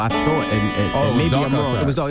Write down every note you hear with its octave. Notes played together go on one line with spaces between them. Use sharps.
G2 A3 B3 C#4 D5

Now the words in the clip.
I thought, and, and, Oh, and maybe I'm wrong. outside. It was dark.